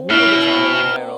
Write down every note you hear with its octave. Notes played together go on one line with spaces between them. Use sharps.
B2 E4 F6